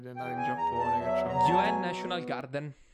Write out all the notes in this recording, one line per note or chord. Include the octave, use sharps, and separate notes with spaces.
E2 G5
G#5
E2 A#5
A#5
A5
F#3 E5
A#5
B2 A5
G#5
B2